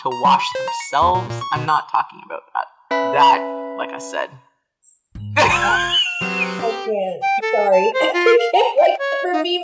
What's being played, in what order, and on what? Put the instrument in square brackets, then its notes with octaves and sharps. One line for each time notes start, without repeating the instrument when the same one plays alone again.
[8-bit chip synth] A#5
F#3
B5
C5
A#5
C#7
E2
A#2
A#2
C#6
B2
F#6
[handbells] C#4 B4 E5 B5 B6
[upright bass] G#2
[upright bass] E1 [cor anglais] F4
[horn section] C3 B3 C4 [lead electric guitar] F#3
[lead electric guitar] G4
[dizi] G5
A4
A5
C5
F4
F5
A#5
G5
C#5
D#4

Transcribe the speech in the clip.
to wash themselves. I'm not talking about that. That, like I said, I can't. Sorry. I can't. Like, for me,